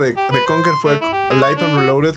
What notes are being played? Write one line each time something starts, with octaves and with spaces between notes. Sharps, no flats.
G4
B4
C5
C6
A3
E4
G4
G#3
C#5
D4
F#4